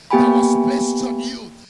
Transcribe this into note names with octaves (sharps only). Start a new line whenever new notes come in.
A#3 B3 G4 G5 G#5 B5